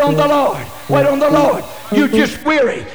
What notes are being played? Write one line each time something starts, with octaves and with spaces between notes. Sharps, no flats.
D#3
C#3
D#3
G#3
A3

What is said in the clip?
on the Lord. Wait on the Lord. You're just weary.